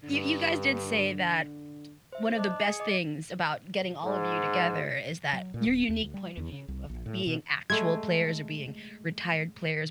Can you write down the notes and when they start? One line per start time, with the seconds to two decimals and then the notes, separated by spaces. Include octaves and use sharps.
0.03 G2 D3
2.12 C5 E5
2.37 D4 D#5
2.66 G#4 C#7
2.80 D#5 D6
4.05 G#2
5.33 F#3
5.54 A#2
5.67 D#1
5.89 D#2
6.02 D2
6.14 G3
6.37 E2
6.52 C#3
6.68 C2
6.90 A#1
7.06 A2
7.27 B2
7.70 G#3 A3 G#6